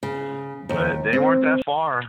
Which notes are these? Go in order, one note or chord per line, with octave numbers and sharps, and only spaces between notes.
C#3
D#2
C4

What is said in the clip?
But they weren't that far.